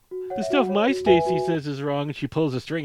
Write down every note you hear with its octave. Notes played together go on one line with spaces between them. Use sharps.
F#4
C#5 F#5
E5
F#4 F#5
C#5
F#4
B4 E5 G#5
F#4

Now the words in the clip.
the stuff my Stacy says is wrong." And she pulls a string.